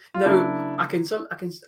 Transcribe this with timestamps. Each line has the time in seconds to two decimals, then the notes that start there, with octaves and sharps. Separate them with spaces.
0.14 F4
0.26 C#3 F#3 A#3 D4 E4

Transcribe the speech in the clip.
Now, I can some I can